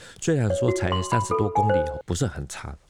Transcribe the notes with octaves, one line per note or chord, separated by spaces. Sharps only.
C#5
F#4
C6
B5
A4
G#5
C5